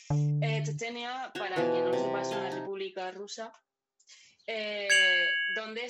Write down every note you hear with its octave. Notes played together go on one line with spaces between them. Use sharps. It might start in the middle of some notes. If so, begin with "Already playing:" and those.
D3
F#4 C5 C#5
B2 E3 F3 B3
C3
D#5 F5 G#5 A5
D#4
G#6 C#7 F7 F#7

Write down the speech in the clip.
Eh, Chechenia, para quien no lo sepa, es una república rusa eh, donde